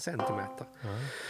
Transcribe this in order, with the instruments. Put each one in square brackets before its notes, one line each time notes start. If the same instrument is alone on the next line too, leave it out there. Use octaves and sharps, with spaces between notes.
[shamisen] C4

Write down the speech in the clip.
centimeter.